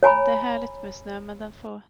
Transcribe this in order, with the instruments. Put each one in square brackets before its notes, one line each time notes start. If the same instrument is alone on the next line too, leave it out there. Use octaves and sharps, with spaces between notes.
[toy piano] C#5 G#5 A#5 B5